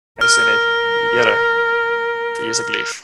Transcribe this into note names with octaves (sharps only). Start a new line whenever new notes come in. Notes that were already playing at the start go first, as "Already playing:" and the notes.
A#4 F6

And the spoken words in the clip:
Hy sê net Here Vir Jesus ek lief.